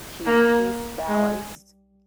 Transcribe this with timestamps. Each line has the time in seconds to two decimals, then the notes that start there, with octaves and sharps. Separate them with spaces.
0.25 A#3
1.08 G#3